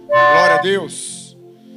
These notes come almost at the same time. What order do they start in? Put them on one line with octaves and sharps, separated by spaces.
D5 C6 F#5